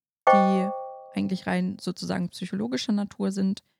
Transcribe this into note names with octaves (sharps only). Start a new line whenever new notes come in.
C5 D#5 G5 C#6 D6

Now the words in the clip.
die eigentlich rein sozusagen psychologischer Natur sind,